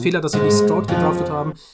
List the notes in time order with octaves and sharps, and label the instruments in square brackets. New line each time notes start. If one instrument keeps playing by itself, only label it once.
[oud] G#2 G#3
F2 F3